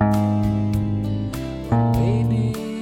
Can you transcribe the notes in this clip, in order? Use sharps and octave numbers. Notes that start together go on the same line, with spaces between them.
G#2
A#2